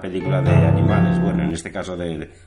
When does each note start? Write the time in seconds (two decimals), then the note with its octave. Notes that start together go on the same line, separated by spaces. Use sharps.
0.20 C#3 A4
0.46 C#2 G2 C3 E3 F6 E7
0.88 F3 F#3 G4 G#6 B6